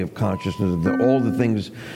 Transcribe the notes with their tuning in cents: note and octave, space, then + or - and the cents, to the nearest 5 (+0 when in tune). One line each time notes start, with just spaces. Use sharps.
B5 +15
C4 +10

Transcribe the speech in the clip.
of consciousness, the, all the things